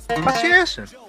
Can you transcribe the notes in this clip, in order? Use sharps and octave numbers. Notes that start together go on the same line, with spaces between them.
A#3
D#3
F3
C4
A#3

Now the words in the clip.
Paciência.